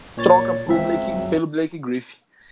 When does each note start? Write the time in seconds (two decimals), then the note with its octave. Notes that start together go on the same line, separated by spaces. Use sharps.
0.17 A#2 C#5 A6
0.69 C#2 C4 E5
1.14 F#2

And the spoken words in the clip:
troca Blake, pelo Blake Griffin,